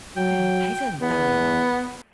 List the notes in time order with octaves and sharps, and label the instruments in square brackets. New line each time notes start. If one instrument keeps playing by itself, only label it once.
[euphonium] F#3 [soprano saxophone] G5
[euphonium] E2 [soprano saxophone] B3